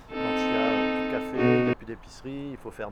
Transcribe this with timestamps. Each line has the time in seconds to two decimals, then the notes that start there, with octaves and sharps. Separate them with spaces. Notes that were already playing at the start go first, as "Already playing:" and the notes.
0.12 C4 D#4 A4
1.34 B2 D#4 F#4